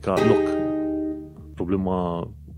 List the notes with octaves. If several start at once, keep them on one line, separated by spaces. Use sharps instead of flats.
D#4 G4 G#4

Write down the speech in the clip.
ca loc. Problema